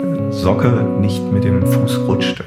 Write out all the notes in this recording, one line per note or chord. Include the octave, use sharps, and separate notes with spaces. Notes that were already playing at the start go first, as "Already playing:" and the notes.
Already playing: C#4
G#2
B3
F#3
B3
B2
B2 C#4
B3
F#3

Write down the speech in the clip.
Socke nicht mit dem Fuß rutscht.